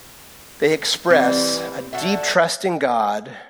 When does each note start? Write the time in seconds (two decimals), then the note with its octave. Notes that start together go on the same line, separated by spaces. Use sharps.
1.10 E3 G3 C4
1.93 D3 F#4 A4 E5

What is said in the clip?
they express a deep trust in God